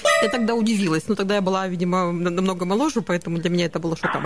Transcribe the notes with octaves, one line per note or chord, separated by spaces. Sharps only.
D5 E5 D#6 A#6 B6